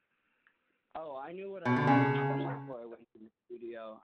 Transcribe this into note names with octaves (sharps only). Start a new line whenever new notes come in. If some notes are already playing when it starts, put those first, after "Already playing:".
B2
D3
C#3